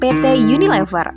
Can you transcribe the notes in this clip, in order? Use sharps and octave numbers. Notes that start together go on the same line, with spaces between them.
D#3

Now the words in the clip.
PT Unilever